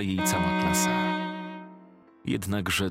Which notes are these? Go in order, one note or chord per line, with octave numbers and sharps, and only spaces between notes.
F#3 D#4